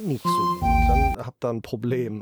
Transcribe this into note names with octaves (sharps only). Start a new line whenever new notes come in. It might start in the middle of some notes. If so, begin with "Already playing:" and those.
F3 C6
A1 D#2 G5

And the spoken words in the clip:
nicht so gut. Dann habt ihr ein Problem.